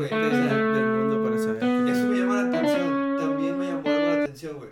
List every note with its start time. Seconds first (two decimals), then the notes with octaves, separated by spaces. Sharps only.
0.12 A3
0.31 B3
0.50 A3
1.62 B3
2.53 E4
2.63 D4
2.74 C#4
3.86 D4